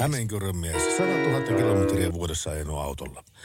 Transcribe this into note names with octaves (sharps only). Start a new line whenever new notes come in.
E4 F#4 A#4
C#3
G2 E4